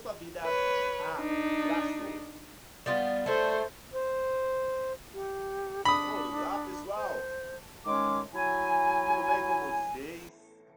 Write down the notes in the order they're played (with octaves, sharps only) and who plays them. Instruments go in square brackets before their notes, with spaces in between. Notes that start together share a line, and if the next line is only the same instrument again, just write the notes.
[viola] B4 C#5
D4 D#4
[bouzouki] G3 B3 F4 [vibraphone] D5
[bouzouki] A3 E4 [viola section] A4 C5
[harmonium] C5
[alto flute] G4
[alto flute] D4 [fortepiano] B5 D#6
[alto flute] C5
[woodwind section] D#3 G#3 C#4 C#5 D6
F#3 E4 G#5